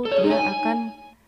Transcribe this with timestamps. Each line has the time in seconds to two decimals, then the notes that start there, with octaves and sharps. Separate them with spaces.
0.05 A4
0.12 C#5
0.18 G#4
0.24 D#4
0.30 G#5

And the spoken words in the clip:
dia akan